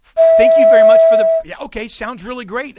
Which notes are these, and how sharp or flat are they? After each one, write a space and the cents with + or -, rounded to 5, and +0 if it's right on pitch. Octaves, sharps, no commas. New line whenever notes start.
E5 -15